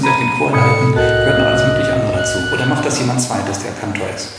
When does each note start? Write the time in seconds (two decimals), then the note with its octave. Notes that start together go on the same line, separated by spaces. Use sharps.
0.03 A#5 B5 G#6 D#7
0.53 A2 C3 A3 B5 D#6 G#6 C#7
0.96 C2 F#4 A#4 D#5 F#5 G5 A5 F#6
2.17 F#6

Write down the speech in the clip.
Sie auch den Chor leiten? Gehört noch alles mögliche andere dazu? Oder macht das jemand zweites, der Kantor ist?